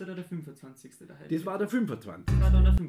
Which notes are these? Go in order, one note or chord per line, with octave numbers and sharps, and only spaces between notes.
B1